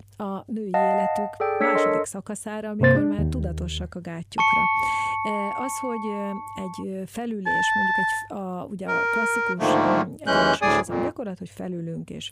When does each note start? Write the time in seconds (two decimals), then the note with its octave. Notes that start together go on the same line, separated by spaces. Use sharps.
0.74 D#5 F5 F#5 A5
1.40 G#4 A4 D5 G5
1.60 D4 C#5 E6 B6 C#7
1.75 A4 A#4 D#5 C6
2.80 G2 C3 A#3 C5 A6
2.96 D4
3.18 D#2
4.38 A5 C#6 C#7
7.46 A5
8.88 A#4
9.60 G#2 D3 D#3 F3 A3 A#3
10.27 D#2 E3 G#3 C#4 F#6 G6
10.62 D2 A2 G#4 D5 G#5 D#6
10.87 F2 A#2